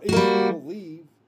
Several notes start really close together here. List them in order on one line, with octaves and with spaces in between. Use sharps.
F#4 A#3 G3